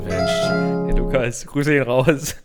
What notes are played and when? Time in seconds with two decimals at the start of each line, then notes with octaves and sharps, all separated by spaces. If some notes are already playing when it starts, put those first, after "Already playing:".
Already playing: C#3 F3 G#3
0.10 E5
0.19 F5
0.28 E5
0.42 C#3 F3 G#3 F5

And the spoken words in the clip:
Mensch. Der Lukas, grüße ihn raus.